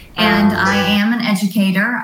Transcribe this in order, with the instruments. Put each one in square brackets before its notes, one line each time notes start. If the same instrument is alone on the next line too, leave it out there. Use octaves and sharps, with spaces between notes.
[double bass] G2 F#3 [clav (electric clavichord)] F3 A3
[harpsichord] G4 B4 G#5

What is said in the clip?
and I am an educator.